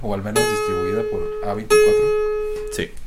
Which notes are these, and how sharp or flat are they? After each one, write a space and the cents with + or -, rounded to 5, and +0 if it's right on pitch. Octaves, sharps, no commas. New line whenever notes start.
G#4 +40
G#4 +35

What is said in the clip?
o al menos distribuida por A24. Sí.